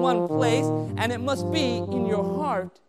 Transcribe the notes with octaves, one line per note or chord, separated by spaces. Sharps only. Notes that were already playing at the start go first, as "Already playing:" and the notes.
Already playing: F3
A#2 D#3
G2
G2 F3
F2 G3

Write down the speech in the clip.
one place, and it must be in your heart